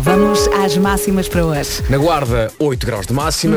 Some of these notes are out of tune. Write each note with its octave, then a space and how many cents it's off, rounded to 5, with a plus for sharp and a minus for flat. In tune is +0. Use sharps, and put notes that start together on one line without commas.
D4 +0 G#4 +0 C#5 +0